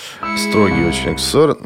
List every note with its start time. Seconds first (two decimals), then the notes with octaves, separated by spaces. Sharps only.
0.23 G#3 E4 G#4 E6 C#7
0.71 C2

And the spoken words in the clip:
строгий очень аксессуар.